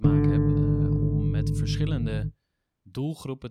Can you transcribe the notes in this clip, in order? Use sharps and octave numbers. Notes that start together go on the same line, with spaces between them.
G#1 D3